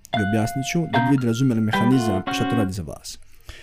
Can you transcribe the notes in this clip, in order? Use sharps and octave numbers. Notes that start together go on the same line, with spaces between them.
F5 F#6
C#3 F5 A#5 G6
F6
G3 B4 G5
A3 F4 F#5
C#4 F#4 C5 F#5 F6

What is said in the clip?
i objasnit ću da bi ljudi razumjeli mehanizam i što to radi za vas.